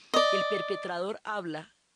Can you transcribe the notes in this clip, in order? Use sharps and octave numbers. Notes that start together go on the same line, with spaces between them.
D5 D#5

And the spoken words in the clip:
El perpetrador habla